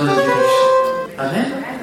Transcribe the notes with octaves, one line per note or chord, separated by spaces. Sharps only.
G4
C#5
B4
C5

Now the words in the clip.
bonne direction. Amen.